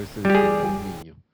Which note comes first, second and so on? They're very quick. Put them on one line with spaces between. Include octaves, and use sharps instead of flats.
G3 G4 G#4